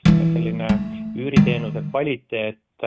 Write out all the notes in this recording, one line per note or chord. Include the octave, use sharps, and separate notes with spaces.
E3 E4
A3
D#3